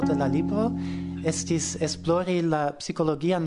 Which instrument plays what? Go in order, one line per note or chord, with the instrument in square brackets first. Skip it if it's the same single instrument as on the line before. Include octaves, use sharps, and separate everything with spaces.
[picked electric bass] F1 F3 C#4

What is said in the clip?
de la libro estis esplori la psicologian